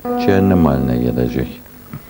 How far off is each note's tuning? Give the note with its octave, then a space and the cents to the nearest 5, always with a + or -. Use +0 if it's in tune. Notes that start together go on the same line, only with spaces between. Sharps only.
B3 -20